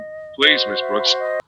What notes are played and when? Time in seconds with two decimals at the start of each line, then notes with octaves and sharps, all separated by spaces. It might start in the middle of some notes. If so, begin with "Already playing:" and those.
Already playing: D#5
0.41 F#4 C5 D#5
0.80 E5
1.19 D#5